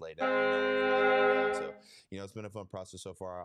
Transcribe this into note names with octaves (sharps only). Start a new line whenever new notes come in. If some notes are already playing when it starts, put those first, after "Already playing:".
G#3 C4